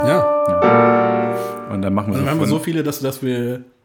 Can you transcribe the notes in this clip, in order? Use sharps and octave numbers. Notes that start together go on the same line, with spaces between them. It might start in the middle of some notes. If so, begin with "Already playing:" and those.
Already playing: D4 D5
A#2 G3 A#3 F#4 A4